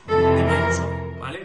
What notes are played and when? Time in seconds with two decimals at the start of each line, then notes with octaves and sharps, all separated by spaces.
0.10 F2 C3 E3 A4
0.47 A#4